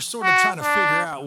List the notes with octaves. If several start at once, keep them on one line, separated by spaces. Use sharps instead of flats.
F#4
D4